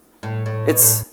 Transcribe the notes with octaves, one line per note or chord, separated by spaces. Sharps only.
A2
A2
B2
A2